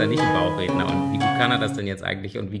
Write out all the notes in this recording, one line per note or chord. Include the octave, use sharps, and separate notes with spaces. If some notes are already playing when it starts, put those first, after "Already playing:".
Already playing: D#3
B4 D#5 G#5 B5
C#3
C#3
C#5 F#5 C#6